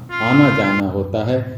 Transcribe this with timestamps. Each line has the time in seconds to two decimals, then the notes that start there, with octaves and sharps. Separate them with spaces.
0.10 F4
0.63 F4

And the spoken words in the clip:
आना जाना होता है